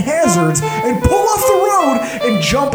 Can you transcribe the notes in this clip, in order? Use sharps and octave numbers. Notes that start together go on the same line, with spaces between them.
F4
A4
B4
C5
E5
D5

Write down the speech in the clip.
hazards and pull off the road and jump